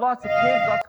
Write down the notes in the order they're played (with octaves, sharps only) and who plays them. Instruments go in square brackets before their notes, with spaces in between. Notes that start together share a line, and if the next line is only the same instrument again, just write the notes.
[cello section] D#5 F5